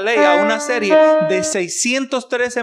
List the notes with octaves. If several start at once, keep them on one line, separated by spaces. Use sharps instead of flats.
D4
D#4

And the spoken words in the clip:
ley a una serie de 613